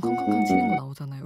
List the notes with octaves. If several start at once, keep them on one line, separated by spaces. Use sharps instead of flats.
A#2 F#5
G#2
F#2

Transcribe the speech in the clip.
쾅쾅쾅 치는 거 나오잖아요.